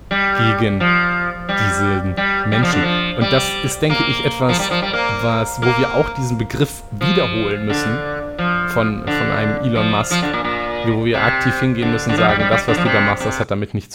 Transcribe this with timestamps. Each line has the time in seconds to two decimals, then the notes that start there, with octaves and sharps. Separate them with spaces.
0.11 G3
0.80 F3
1.49 G3
2.17 G3
2.52 G3
2.63 F3
2.73 D3
2.83 F3
3.21 G3
3.90 A#3
4.49 F3
4.59 G3
4.71 F3
4.82 G3
4.93 A#3
5.62 A#3
7.01 F3
7.70 D3
8.38 F3
9.07 D3
9.75 F3
10.11 F3
10.22 D3
10.33 A#2
10.44 A#2
11.14 C3
11.82 D3
12.09 D3
12.17 F3
12.28 G3
12.39 G3
12.52 G3
12.68 D3
12.77 F3
12.85 C3
13.20 C3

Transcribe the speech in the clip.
gegen diesen Menschen. Und das ist, denke ich, etwas, was, wo wir auch diesen Begriff wiederholen müssen, von, von einem Elon Musk, wo wir aktiv hingehen müssen, sagen, das, was du da machst, das hat damit nichts